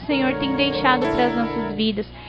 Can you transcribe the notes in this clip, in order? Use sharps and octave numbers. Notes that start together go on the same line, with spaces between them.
F2 D3 G#3 A#4 C#5
E4 A4